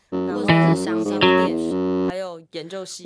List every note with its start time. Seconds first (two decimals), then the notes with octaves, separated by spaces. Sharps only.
0.12 F#2
0.31 G#2
0.49 E3
0.63 E2
0.68 F#2
0.86 A2
1.05 G#2
1.22 F#2 F#3
1.48 E2
1.71 F#2